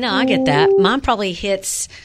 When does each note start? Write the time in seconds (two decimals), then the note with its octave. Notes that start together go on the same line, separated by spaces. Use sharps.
0.10 C4
0.52 G4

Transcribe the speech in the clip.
No, I get that. Mine probably hits,